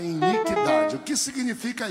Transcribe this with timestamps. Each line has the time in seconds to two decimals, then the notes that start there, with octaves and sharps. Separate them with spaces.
0.22 F#4
0.33 A4
0.45 E4
0.56 G#4
0.67 D#4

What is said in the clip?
iniquidade. O que significa